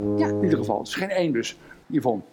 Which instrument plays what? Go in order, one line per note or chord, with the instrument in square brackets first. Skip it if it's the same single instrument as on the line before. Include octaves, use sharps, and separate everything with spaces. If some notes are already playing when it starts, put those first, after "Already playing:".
Already playing: [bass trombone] G#2